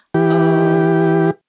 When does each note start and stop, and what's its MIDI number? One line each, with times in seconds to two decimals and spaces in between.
0.14 1.31 52
0.14 1.31 67